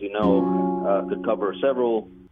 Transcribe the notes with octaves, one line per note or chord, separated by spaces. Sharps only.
F#3 C#4 F4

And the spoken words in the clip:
you know, uh, could cover several